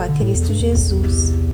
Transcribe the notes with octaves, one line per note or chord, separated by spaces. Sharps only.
D3
A2
E2
G2
E2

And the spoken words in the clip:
a Cristo Jesus,